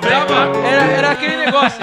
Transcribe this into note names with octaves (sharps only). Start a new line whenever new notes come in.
F#3 A#4
C#3
A3
D#3